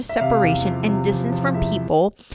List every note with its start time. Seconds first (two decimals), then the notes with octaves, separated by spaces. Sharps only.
0.09 E5
0.21 C3 F5
0.42 E2
0.65 F3
0.88 C3
1.11 F3
1.32 F3
1.54 E2 E5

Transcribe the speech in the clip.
separation and distance from people